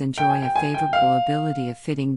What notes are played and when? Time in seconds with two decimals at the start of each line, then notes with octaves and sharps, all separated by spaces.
0.18 G5
0.30 G#5
0.42 G5
0.56 G#5
0.74 G5
0.93 F5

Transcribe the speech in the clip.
enjoy a favorable ability of fitting